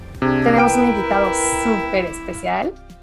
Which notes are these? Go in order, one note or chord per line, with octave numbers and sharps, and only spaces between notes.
C3 D4 G#4 G#6
E4 A#4 B4 G5 A#5 D7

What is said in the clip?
tenemos un invitado súper especial,